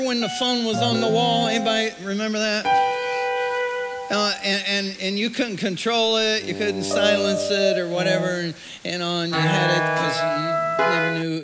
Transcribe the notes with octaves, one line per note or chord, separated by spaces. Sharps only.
F#5
A#2 A3 C#5 F5
C4 F#4 B4 F6
E3
G#4 F5
B4 G5
G2
D5 D#5
E3
D#3 E3
E4 E5
F4 G#4 B4